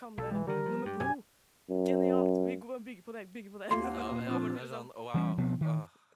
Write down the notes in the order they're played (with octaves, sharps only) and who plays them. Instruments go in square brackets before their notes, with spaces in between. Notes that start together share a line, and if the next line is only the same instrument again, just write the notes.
[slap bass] B1 [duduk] A4
[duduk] E3 [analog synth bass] G#3
[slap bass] D3 D#3 [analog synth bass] G3 [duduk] A#4
[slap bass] F3
[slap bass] G2 [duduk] G4
[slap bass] F#2 B2 [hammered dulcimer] G#5
[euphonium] F#2
[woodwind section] D#2 A#3 [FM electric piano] A3 F4 [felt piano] C6
[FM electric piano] F#5
A#2
[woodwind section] F3 D4 F4 [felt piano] C4
[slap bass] E3 G3 C#4
B2 F3 B3 C4
D#3